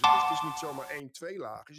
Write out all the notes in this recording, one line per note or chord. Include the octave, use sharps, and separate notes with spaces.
F#5 A5 C6 D6